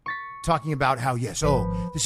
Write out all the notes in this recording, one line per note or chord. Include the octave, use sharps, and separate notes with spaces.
C#6 A6 B6
G#1 F3 B4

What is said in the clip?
talking about how, yes, oh, this